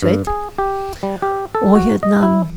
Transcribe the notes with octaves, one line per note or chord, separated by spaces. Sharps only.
G2
G#4
G4
G3
G4
A4
F#4
D#5
E4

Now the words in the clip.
sveit og hérna